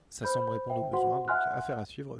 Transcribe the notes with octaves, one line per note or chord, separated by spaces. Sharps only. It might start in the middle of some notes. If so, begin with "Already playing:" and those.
C5 B5 G6
C5 E5 G5
F#4 C5 F#5 C6
E5 F#5 G#5 C6 F6 F#6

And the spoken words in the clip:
Ça semble répondre aux besoins, donc affaire à suivre.